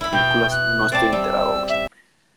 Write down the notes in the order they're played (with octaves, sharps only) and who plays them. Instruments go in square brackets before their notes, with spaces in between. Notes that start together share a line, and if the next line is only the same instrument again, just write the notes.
[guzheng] E4 B5 [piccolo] E6
[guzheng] B2 [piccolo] G5
[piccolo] F#6
[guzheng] C4 D5 A5 [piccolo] A6
[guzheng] G3 [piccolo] E6
[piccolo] E5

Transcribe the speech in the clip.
películas no estoy enterado, güey.